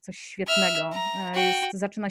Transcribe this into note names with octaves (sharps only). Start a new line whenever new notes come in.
E5 F6
A#5
F#4 G5